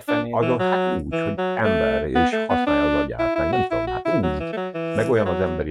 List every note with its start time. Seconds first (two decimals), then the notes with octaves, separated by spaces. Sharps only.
0.08 D4
0.42 E3
0.60 F#3
1.12 E3
1.38 F#3
1.64 A3
2.15 B3
2.32 A3
2.50 B3
2.67 D4
3.19 E4
3.35 E4
3.53 F#4
3.71 E4
3.87 F#4
4.05 E4
4.23 F#3
4.40 E3
4.53 A3
4.57 F#3
4.74 E3
5.15 A3
5.25 F#3